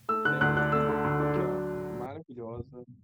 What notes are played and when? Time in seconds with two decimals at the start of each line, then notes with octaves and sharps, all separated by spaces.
0.08 A3 E6
0.25 D3 F#6
0.41 D2 F#6
0.57 D4 F#6
0.72 A3 E6
0.89 D3
1.04 D2
1.20 D4
1.35 F#3